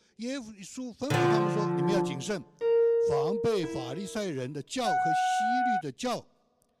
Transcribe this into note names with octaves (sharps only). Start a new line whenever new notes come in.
D3 F3
A#4
E4
F#5